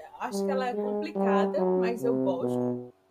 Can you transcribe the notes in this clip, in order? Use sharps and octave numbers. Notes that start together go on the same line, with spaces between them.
G3
G#3
G3
F#3
C3
B2